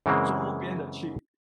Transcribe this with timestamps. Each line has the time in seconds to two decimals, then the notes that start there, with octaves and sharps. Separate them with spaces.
0.06 F#2 C#3 E3 G#3 A#3 C4